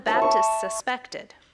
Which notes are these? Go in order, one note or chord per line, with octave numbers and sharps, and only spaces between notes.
A5
E5
C#6